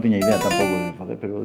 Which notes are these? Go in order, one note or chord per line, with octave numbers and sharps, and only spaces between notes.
E5
F#4
B4
F4
D4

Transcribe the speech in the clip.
tiña idea tampouco de facer, pero